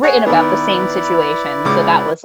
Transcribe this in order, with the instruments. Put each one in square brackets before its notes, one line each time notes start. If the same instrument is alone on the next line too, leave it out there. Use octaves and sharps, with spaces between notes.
[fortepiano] G#4 C#5 F#5
[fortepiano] D#3 B3 [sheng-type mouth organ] E4 B4 D5
[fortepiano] C#2 G#3 D6